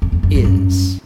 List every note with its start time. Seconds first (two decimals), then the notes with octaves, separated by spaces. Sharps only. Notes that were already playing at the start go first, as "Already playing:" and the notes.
0.02 F2
0.12 F2
0.23 F#2
0.35 G2
0.45 F#2